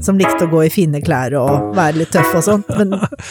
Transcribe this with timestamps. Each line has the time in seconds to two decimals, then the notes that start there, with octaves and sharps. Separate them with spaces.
0.23 C#4 E4 G#4 C#5 D#5
1.48 G#2
2.17 E4 F#4 B4 E5 F#5